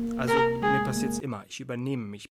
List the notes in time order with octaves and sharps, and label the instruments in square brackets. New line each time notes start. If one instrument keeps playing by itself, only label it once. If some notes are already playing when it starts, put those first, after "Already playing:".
Already playing: [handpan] A#3
[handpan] C3 [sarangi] A#4
[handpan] G#3 [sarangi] G#4
[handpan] A#3